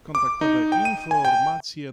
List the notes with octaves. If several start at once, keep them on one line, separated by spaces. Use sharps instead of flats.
D6
D#4
G5
D#7
G#5
G5